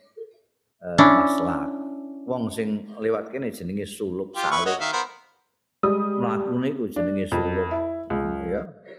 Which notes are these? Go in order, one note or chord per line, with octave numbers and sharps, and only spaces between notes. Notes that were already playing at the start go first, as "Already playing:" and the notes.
C#4 D4 E4
F4 G4
E4 B4 C#6
F#4 C#5 D#5
D#3 E5 F5
B3 A#4 C5
G3 G#3 D#6
D4
F2
E4
C#2